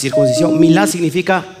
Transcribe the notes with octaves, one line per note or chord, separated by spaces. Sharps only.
D#5
D#4
D#4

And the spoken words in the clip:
circuncisión. Milá significa